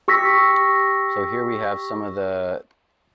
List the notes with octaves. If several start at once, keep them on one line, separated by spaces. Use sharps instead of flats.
G4 C#6 E6 A#6 B6